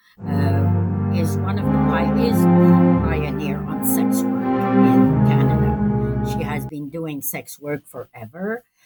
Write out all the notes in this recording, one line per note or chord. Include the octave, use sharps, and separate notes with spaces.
G2 D3 F3 A#3
G2 D3 G3 A#3
D2 D3 G#3 C4
G#2 F3 C4
D2 D3 G3
A#2 G#3 C4
A#2 G3 C4
D2 C3 D#3 G#3
C2 A#2 G#3